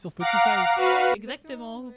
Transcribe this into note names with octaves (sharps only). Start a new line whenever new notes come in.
F5 F#5 A#5 D6
F#4 B4 F5